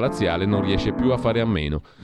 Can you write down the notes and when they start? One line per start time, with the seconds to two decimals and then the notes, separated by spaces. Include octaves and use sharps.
0.05 D2 D3 F3 A3
0.51 D2 C3 E3 B3 D4
0.97 F1 E2 B2